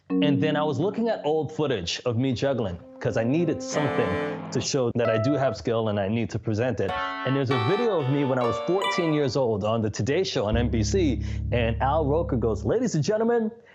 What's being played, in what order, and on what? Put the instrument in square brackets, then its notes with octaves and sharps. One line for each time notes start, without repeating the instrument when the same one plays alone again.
[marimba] F#3 C#4 A#4
[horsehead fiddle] C4
[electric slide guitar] G#2 E3 [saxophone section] D3
[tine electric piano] E5
[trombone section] A3 [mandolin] C#4 F#5
[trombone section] F#2 F#3 [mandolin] F#4 A4 [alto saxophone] G4
[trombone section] D3 [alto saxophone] B3
[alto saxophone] A#3 [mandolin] C#5 D5
[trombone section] A#2 F#3 [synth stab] B5 D6
[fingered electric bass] C#2 G#2